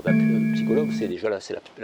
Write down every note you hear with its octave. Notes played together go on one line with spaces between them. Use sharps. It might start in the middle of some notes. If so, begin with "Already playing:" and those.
D#3 G3 A3 G#6 C#7 D7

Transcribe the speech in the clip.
Ben, euh, Psychologue, c'est déjà la,